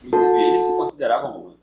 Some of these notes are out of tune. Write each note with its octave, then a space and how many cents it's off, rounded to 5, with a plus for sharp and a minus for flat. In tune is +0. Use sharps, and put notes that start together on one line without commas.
F#4 -35 A4 +0 A5 +0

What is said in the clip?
Inclusive, eles se consideravam romanos.